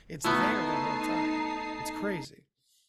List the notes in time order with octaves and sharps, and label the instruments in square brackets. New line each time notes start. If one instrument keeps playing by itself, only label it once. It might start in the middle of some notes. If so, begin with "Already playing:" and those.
[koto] A3 B3 [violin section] D#4 A5 C7 [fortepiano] E4 B5